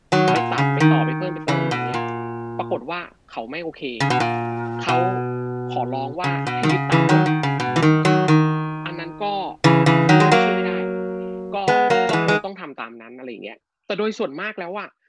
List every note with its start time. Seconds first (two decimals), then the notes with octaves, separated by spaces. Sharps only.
0.12 D#3 F#3
0.28 B2
0.36 A#2
0.58 C#3
0.80 D#3
1.48 C#3 E3
1.71 B2
1.94 A#2
4.00 C#3
4.10 B2
4.20 A#2
4.89 B2
6.24 C#3
6.47 B2
6.63 D#3
6.69 C#3
6.92 C#3 E3
7.09 D#3 F#3
7.26 D#3
7.43 C#3
7.60 B2
7.76 E3
7.82 D#3
8.05 D#3 F#3
8.28 D#3
9.64 C#3 E3
9.86 C#3 E3
10.09 D#3 F#3
10.20 G#3
10.31 F#3 A#3
11.68 G#3 B3
11.90 F#3 A#3
12.09 F#3
12.13 E3 G#3
12.28 G#3